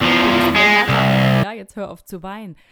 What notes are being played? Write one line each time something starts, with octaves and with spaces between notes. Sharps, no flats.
E2 F3
G#3
C2